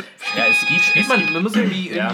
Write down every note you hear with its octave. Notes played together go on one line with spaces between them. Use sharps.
G#5 D#6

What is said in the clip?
Ja, es gibt- Spielt man, man muss irgendwie, irgendwie Ja.